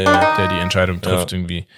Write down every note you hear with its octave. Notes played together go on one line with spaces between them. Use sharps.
D4
G3
D#4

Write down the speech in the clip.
ja. der die Entscheidung trifft irgendwie.